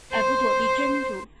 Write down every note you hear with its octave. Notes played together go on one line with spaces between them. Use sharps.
C5